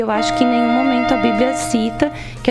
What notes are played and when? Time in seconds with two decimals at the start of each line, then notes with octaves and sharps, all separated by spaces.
0.12 D#4 F5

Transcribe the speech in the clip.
eu acho que em nenhum momento a Bíblia cita que